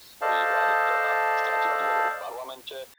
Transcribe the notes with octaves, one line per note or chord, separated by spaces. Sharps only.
A4 C5 D5 D#5 F5 A5